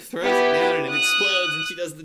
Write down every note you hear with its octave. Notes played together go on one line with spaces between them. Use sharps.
B3 E4 G4
D#6 F#6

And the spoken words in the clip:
throws it down, and it explodes, and she does the